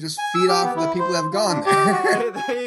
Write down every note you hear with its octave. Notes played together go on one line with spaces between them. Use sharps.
G#5
E6
G4
B3
E4
C5
F4
D4
G4
F#4
G#5